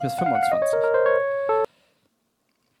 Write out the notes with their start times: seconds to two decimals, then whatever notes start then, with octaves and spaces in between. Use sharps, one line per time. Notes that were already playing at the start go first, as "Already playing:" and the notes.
Already playing: F5
0.19 F#5
0.26 F5
0.35 F#5
0.43 F5
0.52 D#5
0.62 C#5
0.73 A#4
0.84 A#4
0.94 C5
1.06 C#5
1.49 A4